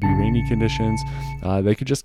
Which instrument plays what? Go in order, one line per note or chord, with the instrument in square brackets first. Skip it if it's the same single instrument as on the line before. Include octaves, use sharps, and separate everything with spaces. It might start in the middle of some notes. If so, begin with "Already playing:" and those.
[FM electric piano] A1 C#3 A5 C#7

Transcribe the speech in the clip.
be rainy conditions. Uh, they could just